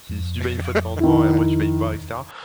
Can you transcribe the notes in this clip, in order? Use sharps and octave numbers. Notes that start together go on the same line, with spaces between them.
F2
D#3 E4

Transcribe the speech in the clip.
Si, si tu payes une fois de temps en temps et Ouais. après tu payes pas, etc.